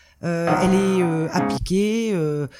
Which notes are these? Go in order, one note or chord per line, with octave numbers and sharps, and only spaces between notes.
B1 D#3 F3 F#3
A#1
G#2 C#3